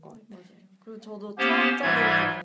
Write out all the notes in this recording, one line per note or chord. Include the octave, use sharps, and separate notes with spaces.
A#3 B3 C#4 G4 C5
G#2 E3 G3 F4 E5 G#6